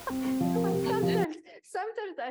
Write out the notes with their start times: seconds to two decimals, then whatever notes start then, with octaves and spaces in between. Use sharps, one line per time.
0.10 C4
0.25 C4
0.41 F3
0.55 A#4
0.72 C3
0.86 C3
1.03 F3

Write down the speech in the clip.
and sometimes sometimes